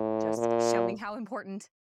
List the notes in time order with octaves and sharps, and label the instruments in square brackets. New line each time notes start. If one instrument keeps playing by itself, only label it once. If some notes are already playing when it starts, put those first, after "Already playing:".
Already playing: [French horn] A2
A#2